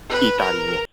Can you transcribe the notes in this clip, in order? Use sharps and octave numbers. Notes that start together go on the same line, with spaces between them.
B4
A#4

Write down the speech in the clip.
意大利面。